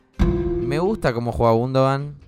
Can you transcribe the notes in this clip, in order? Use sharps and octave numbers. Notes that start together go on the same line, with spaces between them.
E3 F4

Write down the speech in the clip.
Me gusta cómo juega Gundogan.